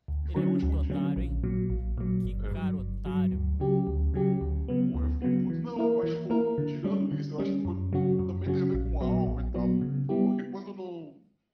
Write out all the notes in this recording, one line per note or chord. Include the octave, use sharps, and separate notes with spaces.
D2
D3 F#3 C#4
D2
D3 F#3 C#4
A#1
A#2 F#3
A#1
A#2 F#3
G1
G2 F#3
G1
G2 F#3
D2
C#3 F#3 C#4 G4
D2
C#3 F#3 C#4 G4
D2
C#3 F#3 B3
D2
C#3 F#3 B3
E3
A#3 E4 A#4
E3
A#3 E4 A#4
D3
G3 C#4
D3
G3 C#4
F#2
C#3 F#3 C#4 F#4
F#2
C#3 F#3 C#4 F#4
A#1
A#2 F#3 B3 F#4
A#1
A#2 F#3 B3 F#4
C#3
G3 B3 E4 G4